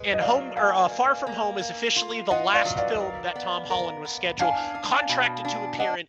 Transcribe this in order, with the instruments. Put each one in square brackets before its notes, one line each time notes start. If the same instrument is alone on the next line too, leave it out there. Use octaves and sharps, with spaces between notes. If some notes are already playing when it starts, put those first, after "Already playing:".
Already playing: [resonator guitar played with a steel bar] G#3 [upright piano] B4
[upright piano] D#5
[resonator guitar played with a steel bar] F#3 [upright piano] D5 F5
[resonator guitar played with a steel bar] A#3 [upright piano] F5 G#5
[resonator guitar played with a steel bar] A#3
A#3
A#3
F4
[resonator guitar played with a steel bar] F4 [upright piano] D#5 F#5
[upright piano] D5 F5
[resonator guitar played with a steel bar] F#3
[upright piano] D5 F5
[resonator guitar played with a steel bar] A#4
B3
A#4
B3
[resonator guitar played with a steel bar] D4 [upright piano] F5 G#5
[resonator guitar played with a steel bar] D4
B2
D4
[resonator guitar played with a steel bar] D4 [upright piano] D#5 F#5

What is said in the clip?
and Home or uh, Far From Home is officially the last film that Tom Holland was scheduled contracted to appear in